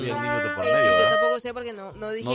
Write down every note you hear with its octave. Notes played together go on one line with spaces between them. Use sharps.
D4
D#5